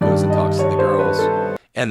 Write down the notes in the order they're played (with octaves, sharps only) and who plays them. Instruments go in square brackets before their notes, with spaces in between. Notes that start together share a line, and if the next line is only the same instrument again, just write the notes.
[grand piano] G2 D#3 G3 D5
D#5
C#5
C5
B4
A4